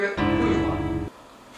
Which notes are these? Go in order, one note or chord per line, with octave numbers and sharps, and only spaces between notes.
F#1 C#2 G#2 D3 E4 B5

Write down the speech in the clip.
で冬は